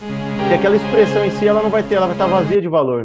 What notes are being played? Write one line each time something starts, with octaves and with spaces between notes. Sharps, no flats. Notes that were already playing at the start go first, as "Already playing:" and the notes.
Already playing: G#3
C#3
C#3 G4 A#4
G#3
G#4 C5
G#3
C#3
C#3
G#3
G#3 C5 D#5